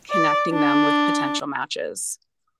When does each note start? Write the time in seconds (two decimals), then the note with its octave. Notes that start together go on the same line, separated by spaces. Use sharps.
0.11 D5
0.53 D4